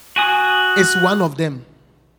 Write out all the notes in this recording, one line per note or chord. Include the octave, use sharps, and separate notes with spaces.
F#4 G#5 D#6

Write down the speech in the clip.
it's one of them.